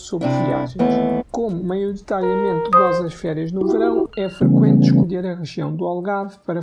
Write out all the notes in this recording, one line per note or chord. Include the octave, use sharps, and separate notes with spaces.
C3 D4 E4
D#2 E3 A3 B3
A#4
C5 D#6
E4 F#4 G4
F6
C#3 E3 G3 A3 B3 C#4